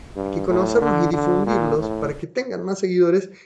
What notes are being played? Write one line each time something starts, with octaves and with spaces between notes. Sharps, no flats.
G2
A2
D3
D3
A#2
A2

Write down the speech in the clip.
hay que conocerlos y difundirlos para que tengan más seguidores